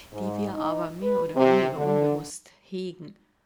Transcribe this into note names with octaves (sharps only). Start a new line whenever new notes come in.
G#2
D#4
B4
C3
D3